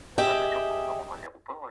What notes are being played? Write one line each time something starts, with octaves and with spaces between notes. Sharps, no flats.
G4 G#4 D#5 E5 G5